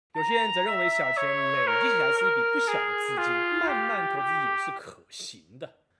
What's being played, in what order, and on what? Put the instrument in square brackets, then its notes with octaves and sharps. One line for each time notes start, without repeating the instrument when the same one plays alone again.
[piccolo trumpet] A#5
E5
C#5
A#4
A#4
G#4
F4
G4
G4